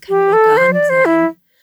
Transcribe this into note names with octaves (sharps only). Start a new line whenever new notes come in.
G4
A4
C5
D5
C5
E4